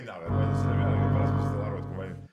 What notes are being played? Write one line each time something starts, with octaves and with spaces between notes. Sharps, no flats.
G1 C#3